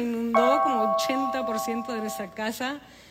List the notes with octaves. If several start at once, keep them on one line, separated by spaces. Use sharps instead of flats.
E5 G5 C#6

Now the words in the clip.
inundó como 80% de nuestra casa